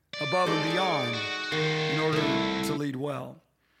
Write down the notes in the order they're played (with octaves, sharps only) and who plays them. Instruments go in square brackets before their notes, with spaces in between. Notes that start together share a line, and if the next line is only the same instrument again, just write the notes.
[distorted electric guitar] D5
[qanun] G#3 D#4 A4
G#5 C#6
[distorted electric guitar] F#4
[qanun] D#3 [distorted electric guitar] D#4 F4
[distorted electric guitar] C2 [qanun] A3 E4